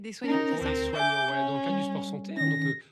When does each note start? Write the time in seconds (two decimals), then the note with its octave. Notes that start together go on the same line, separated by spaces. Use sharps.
0.24 C#4 D#4 A#4
0.61 D2 C4 A#4
0.95 E5 G#5 D6 G6
1.31 C#4
1.69 G3
2.37 D#3 C#4 A#6